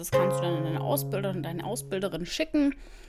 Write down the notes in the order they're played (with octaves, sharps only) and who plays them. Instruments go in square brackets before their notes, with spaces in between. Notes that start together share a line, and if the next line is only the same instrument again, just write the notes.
[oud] C#3 C5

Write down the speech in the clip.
Das kannst du dann an deine Ausbilder und deine Ausbilderin schicken.